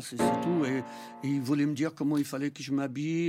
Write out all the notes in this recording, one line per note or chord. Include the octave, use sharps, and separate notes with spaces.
A#2 C#3 F3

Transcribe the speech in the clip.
C'est tout. Et, et, ils voulaient me dire comment il fallait que je m'habille.